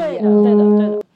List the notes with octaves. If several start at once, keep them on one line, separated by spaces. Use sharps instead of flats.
G#3